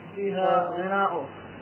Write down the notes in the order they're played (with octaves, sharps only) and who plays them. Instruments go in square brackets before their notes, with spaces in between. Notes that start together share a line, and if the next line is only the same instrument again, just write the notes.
[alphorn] F3